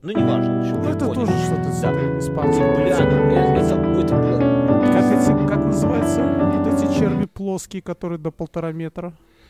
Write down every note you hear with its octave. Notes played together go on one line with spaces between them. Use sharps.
B2 G3 B3 E4
G2 E3 A3
E2 B2 F#3 F#4
E2 C#3 E3 B4
C#2 C#3 E3 B3 A4
C#5
C#5
D2 C#3 G3 B3 B4
A4
F#4
E2 D3 G3 E4
E4
B2 A3 D4
C#4
A2 G3 B3 D4
B3
B3
C#4
D2 C#3 G3 D4
E4
F#2 C#3 E3 B3 D4
E4
C#4
F#2 E3 G3 B3 D4
C#4
E2 C#3 G3 B3